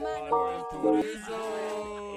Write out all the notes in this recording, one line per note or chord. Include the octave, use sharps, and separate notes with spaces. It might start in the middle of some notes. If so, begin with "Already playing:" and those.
Already playing: A4 D#5 F#5
A#4 F#5 A#5 D6
D#4 A4 C5 F#5